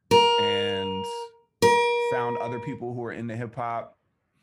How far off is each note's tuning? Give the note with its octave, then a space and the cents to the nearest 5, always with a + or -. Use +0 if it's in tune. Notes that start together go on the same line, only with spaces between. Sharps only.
A#4 +20
A#4 +35